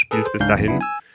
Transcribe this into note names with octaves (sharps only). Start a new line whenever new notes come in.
G#4 A4 B4
C5
C#2 G#2 D4 F5 G6
G#1 F2
F#3 B3 D4 E4
G#5 E6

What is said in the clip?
Spiels bis dahin.